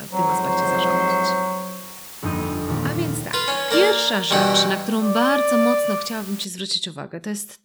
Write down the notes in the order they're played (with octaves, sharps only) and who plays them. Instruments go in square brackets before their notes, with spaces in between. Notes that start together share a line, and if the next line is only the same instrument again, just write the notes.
[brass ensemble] F2 G#2 C5 [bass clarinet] F#3
[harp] G1 F2 A#3 D#4 G6 D#7
D#2 A#2
[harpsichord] F4 B4
C#4
A#3 A#4 D5
G2 B2 E3 F#5 G5
[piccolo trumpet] D5